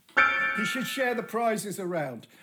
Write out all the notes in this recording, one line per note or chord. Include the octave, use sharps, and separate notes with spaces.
E6 F6 G6 A6 C#7 D7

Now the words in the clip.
he should share the prizes around.